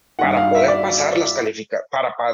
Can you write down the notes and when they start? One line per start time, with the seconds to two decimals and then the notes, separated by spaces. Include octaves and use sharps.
0.19 G2 D#3 F#5
0.37 F5
0.55 E5
0.68 D5